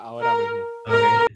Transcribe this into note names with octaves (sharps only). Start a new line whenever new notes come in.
A#4
A#4